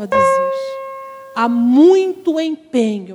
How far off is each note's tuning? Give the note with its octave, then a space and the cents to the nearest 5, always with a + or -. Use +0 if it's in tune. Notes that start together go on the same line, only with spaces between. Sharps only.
C5 +45